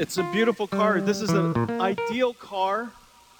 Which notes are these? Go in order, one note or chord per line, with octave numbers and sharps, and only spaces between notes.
F4
G3
E3
A#2
A#3
A#4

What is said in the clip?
It's a beautiful car. This is an ideal car